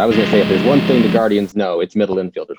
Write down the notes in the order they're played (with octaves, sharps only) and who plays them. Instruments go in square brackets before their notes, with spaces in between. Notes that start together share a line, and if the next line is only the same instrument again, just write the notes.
[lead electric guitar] F3 G#3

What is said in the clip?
I was going to say if there's one thing the Guardians know, it's middle infielders.